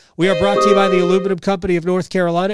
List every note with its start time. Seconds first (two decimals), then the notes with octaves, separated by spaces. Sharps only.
0.22 C5 D#5
0.56 G4 D#6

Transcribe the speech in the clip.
We are brought to you by the Aluminum Company of North Carolina.